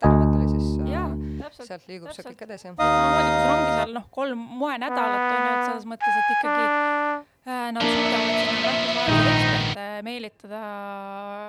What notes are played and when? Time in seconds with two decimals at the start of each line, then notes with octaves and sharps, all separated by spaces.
0.03 D2 D#5 G#5
2.79 D#2 D#4 D#5 F5 D#6
4.89 B3
6.02 G#5
6.44 D4
7.81 F3 A#3 B3 D4 E5
9.07 A#1 G#2 D#3 D#4